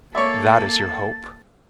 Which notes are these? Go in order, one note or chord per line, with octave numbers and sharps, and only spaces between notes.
A#3 A4 C#5 D5 E5 A6